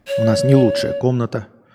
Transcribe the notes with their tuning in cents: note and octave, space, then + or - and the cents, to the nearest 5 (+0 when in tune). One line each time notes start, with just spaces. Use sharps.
C#5 +20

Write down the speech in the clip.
У нас не лучшая комната–